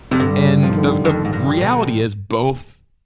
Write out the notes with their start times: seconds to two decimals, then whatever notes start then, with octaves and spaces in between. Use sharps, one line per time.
0.11 F2 C3
0.20 G2 D3
0.63 F3
0.69 D#3
0.78 D3
0.85 D#3
1.04 F2 D#3
1.25 G#2
1.33 G2
1.61 B2